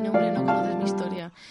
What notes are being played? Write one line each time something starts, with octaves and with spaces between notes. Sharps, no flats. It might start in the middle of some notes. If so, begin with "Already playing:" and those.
Already playing: A3
F3 D5 F5
C3
F5 A5
F3
G3